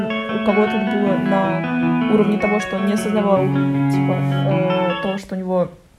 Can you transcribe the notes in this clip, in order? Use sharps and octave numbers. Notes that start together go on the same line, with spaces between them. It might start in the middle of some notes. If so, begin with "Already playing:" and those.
Already playing: A3
C#5
A3
F#4
A3
B3
E3
E4
E3
B3
E3
A3
F#3
F#4
C#5
A3
F#3
F#3
C#3
C#4
C#3
F#3
C#3
C#4
E3
A4
C#5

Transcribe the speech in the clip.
у кого-то это было на уровне того, что он не осознавал, типа, э, то, что у него